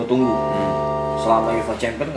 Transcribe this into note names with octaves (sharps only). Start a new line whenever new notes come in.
D2 A3 G4 A#5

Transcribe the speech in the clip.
gue tunggu. Hmm. Selama UEFA Champions